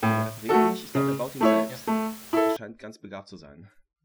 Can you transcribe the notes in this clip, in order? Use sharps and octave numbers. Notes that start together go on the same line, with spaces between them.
A2
A3 F#4 A4
C#3
A3 E4 C#5
A3
E4 A4